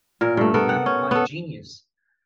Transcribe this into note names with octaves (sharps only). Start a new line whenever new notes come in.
A#2 A#4
G2 A3
B3 A4 A#4
F#5
C#4
B3 A4